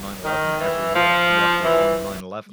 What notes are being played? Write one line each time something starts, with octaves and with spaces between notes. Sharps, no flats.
D#3
E3
F3
E3